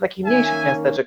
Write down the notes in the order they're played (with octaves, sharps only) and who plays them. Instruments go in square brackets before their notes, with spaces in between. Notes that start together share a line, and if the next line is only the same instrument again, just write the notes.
[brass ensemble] D#3 A#3 C#4 E5 G#5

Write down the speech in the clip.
takich mniejszych miasteczek